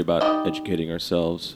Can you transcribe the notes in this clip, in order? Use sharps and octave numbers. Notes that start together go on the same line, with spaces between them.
G3 D#4 D#5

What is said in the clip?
about educating ourselves